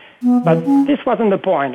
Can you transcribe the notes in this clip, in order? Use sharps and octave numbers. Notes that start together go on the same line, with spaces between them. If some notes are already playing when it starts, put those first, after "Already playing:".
B3
E3
C#4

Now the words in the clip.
but this wasn't the point.